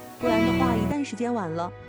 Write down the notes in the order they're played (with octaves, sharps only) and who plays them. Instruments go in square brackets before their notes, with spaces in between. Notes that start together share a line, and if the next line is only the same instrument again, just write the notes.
[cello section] E2 B2 F#3 E4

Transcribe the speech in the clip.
不然的话，一旦时间晚了，